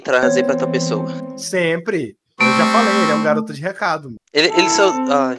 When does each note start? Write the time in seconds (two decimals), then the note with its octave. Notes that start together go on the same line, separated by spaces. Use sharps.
0.23 E3 G#3 B3 C4 C#5
2.41 G3 A3 C4 C#6
4.51 E4 A4
4.94 C4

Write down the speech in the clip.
trazer pra tua pessoa. Sempre. Eu já falei, ele é um garoto de recado. mano. Ele, ele só. Ai,